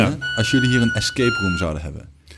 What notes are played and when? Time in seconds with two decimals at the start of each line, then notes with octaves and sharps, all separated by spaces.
0.22 F#6
1.21 F6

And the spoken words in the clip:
Ja. Als jullie hier een escape room zouden hebben.